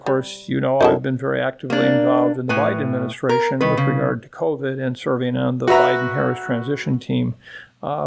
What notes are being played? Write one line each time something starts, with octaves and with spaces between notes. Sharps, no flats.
G3
F#2 D#4 E4 A4
A#3 D4
A2 B4 G#5
A#4
D#3 B4
C#3
F#4 B4 E5 A#5